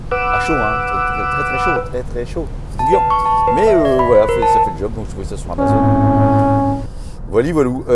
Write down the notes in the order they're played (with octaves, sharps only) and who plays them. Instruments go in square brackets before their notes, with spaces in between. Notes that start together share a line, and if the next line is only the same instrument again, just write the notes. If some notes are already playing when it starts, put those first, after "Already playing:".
[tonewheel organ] B4 F#5 D6 E6
[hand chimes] A5
B4
C#6
A5
B4
E5
D5
B5
C5
A#4
A5
[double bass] G#1 A2 [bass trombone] C#4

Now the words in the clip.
À chaud, hein, très, très chaud, très très chaud, bouillant. Mais euh, voilà, ça fait le job, donc je trouvais ça sur Amazon. Voilà, voilà.